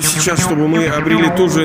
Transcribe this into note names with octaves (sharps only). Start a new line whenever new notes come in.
D#3
D#3
F3
F#3
A3
C#3
D#3
A3
F#3
F3
F#3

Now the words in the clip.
сейчас, чтобы мы обрели ту же